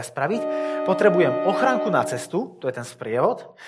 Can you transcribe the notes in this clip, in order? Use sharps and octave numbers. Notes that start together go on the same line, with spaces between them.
D4 F#4 D#5